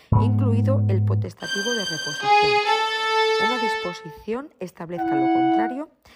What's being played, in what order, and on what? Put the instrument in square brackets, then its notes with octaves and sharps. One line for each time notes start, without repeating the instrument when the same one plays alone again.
[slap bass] G#2 B3
[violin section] G6
G#4
A4
[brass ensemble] E4 F#5